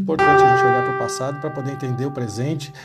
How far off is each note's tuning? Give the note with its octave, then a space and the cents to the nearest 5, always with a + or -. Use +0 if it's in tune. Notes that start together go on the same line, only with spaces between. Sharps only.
G4 -5